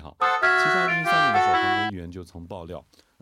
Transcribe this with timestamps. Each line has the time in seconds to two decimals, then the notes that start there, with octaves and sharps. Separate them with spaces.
0.22 A4 C5 F#5 A5 D#6
0.43 F#4 E5 F6 F#6 G#6
0.88 F4 D7
1.06 F4 G4 F5
1.34 F#4 A4 F#5
1.54 E4